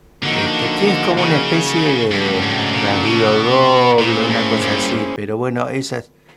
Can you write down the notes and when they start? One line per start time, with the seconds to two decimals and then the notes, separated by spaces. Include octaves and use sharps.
0.23 D3 F3 A#3 D#4 F#4
0.35 D#3
0.46 D3
1.18 C#3
2.11 G2 C#3 F3 A3 D4 F#4
2.42 G#2
2.51 A2
2.59 G#2
2.74 A#2
3.05 B2
3.99 A#2 A#3 C#4 E4 G#4 C5
4.29 A2
4.62 G2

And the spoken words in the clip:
Este, que es como una especie de rasguido doble, una cosa así, pero bueno, esas,